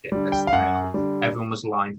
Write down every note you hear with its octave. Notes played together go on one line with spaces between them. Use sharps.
D3 G3
G5
F5
F#2 F#5
D3 G3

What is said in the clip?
get this nailed. Everyone was aligned.